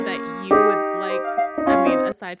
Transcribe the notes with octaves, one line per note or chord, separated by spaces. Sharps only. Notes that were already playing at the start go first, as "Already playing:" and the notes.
Already playing: A#3 C#4
D#4 G4 G#4
C5
F5
F5
D#4
C#4 F4 F5
C4 D#4